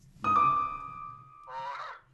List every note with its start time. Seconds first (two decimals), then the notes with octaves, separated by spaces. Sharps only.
0.24 D#6
0.36 D6